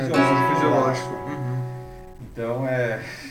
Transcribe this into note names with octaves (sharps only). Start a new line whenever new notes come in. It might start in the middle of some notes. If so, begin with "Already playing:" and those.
F#3 C#4 E4